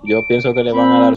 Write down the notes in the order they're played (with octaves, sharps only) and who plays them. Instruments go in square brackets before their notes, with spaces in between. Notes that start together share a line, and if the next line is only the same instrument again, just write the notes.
[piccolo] D7
[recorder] C4 [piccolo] B5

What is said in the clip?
yo pienso que le van a dar